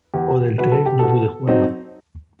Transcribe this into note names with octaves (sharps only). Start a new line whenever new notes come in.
E2 G4
B2 F#3 B4
A4
G4
B2 A4
F#3 C4 D#4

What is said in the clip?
o del 3 no pude jugar más.